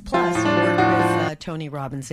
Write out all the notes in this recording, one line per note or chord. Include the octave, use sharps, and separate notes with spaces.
F3 F4
A2
D4
F3
A2 F#4
F3